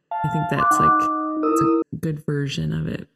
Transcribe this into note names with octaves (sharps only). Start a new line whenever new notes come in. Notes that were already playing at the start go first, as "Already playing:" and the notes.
F5 A5
C6 D6 F#6
D#4 F#5 D6
E4 A#4 D#6 E6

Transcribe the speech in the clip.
I think that's like good version of it.